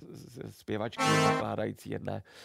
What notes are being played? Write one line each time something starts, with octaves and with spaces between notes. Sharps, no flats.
D#3 A3 C4